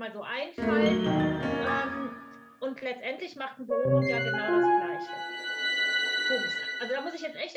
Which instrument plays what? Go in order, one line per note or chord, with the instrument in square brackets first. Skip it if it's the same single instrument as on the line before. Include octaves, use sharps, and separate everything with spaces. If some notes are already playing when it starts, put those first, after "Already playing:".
[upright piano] A3 A#3
F#3 G7
E1 D#3 D#4 G7
A6
A#3 C#4
D6 D#6 G#6 A6
[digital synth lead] C#5
C3
C7
F#6
G#5
F4
G#5
[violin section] F#6 B6